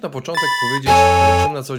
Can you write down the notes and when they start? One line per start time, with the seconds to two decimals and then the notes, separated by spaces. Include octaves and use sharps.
0.35 B5 A6
0.87 F2 A4 C#5 G#5